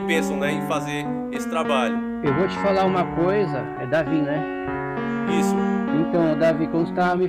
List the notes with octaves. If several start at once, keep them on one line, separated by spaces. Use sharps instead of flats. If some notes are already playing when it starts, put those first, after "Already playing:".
Already playing: G3
C#4
D3
D3
B3
A#3
A#3
A#3
F#2
F#2
D3
D3
F#4
F#4
C#4
F#4
C#3
A#3
G3
A#3
C#4
A#3
C#4
F#3